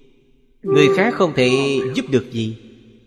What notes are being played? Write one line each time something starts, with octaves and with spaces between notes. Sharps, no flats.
G4
G4
F#4
G4